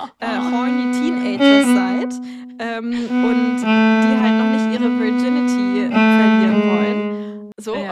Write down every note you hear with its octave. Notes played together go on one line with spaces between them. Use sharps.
B3
C#4
B3
B3
A3
A3
B3
A3
G#3